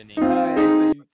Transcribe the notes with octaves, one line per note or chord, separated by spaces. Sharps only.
D#4
C4 F4
D#4 G#4